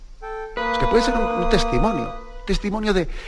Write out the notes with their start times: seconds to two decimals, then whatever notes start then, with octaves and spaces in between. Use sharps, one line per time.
0.22 A4 G5
0.57 A#3 B4 D#6